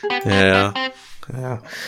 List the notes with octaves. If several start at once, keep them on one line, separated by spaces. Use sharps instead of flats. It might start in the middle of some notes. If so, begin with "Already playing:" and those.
G#4
B3 G4
C4
B3
C4